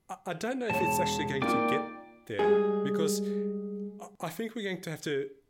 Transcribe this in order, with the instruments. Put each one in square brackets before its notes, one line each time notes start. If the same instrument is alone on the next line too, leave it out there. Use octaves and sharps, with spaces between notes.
[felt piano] E1 C#5 [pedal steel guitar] A5
[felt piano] A#3 D#4 F4 [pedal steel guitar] D5 G5 D6
[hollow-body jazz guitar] G3 G#3 G#4